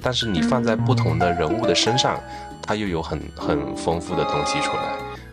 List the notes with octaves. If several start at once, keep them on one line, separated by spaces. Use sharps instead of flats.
F#6
A#3
A#2
C7
F5
E4
D5
G#5
G3 D4 E4
G#3 C4 C#4 D#6 C7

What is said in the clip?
但是你放在不同的人物的身上，它又有很很丰富的东西出来。